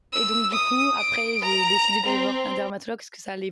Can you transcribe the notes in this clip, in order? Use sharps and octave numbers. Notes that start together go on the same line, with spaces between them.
E6
D#6
D7
A#5
C4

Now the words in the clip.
Et donc du coup, après, j'ai décidé d'aller voir un dermatologue parce que ça allait